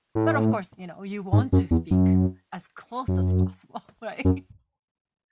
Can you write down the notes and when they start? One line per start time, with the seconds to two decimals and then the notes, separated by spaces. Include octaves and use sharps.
0.15 A2
1.33 G#2
1.53 F#2
1.71 E2
1.91 F#2
3.08 F#2
4.25 F#2